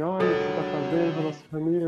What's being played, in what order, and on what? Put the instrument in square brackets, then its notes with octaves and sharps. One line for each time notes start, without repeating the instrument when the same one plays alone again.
[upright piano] E1 C#2 A6 [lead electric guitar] D3 D4 [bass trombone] F#3 [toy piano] A4 D#6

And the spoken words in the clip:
olha o que você tá fazendo com a nossa família,